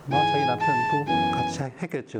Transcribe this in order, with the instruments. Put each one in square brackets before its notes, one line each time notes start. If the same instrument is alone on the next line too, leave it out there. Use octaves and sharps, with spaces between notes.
[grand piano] G#2 E3 G#3 [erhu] G#5
[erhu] A5
[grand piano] F#2 E3 B3 [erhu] G#5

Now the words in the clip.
아마 자기 남편도 같이 했겠죠.